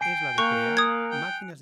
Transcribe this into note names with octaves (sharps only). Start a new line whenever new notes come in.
G5 G#5 C7 D7
A#3 C#6 F#6 C#7 F7
D#6 G#6
G5